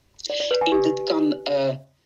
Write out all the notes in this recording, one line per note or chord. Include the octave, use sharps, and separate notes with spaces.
D5
D5
B4
G#5
G4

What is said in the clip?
En dit kan 'n